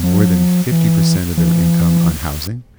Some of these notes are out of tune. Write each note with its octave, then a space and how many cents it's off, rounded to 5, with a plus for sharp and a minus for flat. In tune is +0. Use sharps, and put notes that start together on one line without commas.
F3 +35
E3 +5
E3 +45